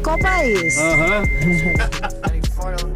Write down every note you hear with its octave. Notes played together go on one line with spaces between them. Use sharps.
C7
B6
C7